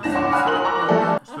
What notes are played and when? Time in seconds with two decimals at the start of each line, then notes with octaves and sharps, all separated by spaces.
0.03 G1 C#2 D4 A#6 E7
0.14 C#5 F5 F#5 C6 D6
0.32 F#5 G#5 B5 D#6 F6 F#6
0.47 A#4 C6 F#7
0.64 A#5 C#6 D6 E6 F#6 A#6
0.88 E3 F3 G3 A3 A4 D5